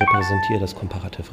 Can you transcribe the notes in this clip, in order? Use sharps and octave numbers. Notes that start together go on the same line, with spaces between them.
G5
C#6
F#5
A5